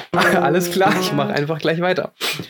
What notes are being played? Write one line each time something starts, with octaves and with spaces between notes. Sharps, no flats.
F3
D#3
F#3
G#3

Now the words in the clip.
Alles klar, ich mache einfach gleich weiter.